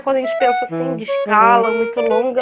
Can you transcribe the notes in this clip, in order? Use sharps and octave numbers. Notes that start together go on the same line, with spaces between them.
E5
F#5
E3
C#5
G#3
G3
A#4
D5
B4